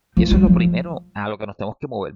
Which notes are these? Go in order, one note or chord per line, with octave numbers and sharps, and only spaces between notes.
F3
G3
F3